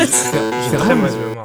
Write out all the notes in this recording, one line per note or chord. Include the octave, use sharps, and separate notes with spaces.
B2
B2
A2
B2
A2
G#2
A2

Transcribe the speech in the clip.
c'est J'ai c'est très vraiment,